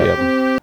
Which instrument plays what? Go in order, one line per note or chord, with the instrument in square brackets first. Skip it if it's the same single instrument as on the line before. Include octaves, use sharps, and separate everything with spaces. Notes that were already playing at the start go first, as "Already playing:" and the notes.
Already playing: [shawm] G4
[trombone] C4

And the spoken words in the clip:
sterben.